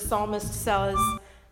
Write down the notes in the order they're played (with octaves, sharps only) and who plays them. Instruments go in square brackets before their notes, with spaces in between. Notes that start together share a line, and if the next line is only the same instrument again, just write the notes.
[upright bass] F#2 A2
A1 D#2
D#1 B1
[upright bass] G#2 A3 [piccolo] D6